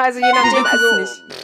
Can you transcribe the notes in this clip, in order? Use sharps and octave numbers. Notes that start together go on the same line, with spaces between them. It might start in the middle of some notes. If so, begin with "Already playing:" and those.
F#5
C6
A#5
D6
F#6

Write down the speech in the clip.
Also je nachdem, also nicht.